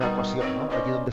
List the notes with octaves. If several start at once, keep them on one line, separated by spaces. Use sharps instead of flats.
B2 D#3 G3
C4 C#5
C#4 C5 D5 D#5